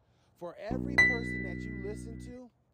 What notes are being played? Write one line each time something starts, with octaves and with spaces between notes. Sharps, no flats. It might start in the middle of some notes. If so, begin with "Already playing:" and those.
B1
B6